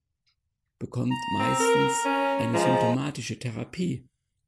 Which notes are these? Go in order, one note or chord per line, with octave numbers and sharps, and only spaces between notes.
A#5
C4
A#4
C#4
F3 G#3 A#5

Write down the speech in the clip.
bekommt meistens eine symptomatische Therapie.